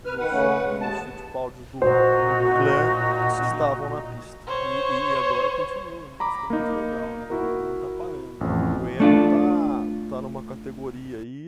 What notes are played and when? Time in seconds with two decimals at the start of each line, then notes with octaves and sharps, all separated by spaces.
0.05 B4 F6
0.19 D#3 B4 F#5
0.32 C#3 A3 C#4
0.64 G#3
0.81 D#2 A5
1.82 A#2 D#4 F#4 C5
4.47 C5 C#5
6.20 A#5 B5 D6
6.50 A#3 D#4
7.30 E4 F#4 A#4
8.41 A1 F2
9.00 A3 D4 F4